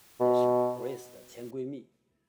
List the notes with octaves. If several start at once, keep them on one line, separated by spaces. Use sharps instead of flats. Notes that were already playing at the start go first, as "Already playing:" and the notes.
B2